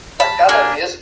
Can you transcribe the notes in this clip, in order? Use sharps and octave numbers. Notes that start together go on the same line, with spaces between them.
A5 B5
A#3 D4 G#5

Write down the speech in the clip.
está cada vez